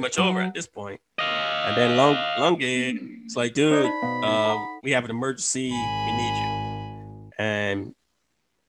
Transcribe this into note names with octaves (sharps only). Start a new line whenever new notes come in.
F#3
D#5 F5
D4 D#4 C5 D5 D#5
D#4 B5
B2 B3 F5
D#4
A4 F#5 A5 A#5
G#1 G#5 B5